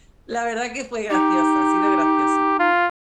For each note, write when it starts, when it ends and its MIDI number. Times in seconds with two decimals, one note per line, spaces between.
1.10 2.69 63
1.10 2.57 67
2.59 2.87 65